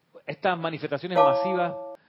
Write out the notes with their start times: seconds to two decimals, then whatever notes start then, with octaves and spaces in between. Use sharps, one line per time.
1.15 E4 C#5 F5 A5 D6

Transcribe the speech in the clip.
estas manifestaciones masivas